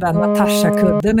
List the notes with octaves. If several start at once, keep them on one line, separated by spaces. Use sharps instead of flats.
G#3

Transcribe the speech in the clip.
där Natasha-kudden